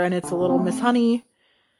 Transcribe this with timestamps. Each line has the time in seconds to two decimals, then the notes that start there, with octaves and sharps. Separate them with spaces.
0.23 D3
0.32 E3
0.41 C3
0.50 C4
0.58 A3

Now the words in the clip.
and it's a little Miss Honey.